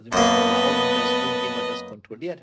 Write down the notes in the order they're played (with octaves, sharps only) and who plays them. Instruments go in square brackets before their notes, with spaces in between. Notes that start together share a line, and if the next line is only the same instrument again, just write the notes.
[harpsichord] F#2 A#3 [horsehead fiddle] B3 A5 [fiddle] B4 D#5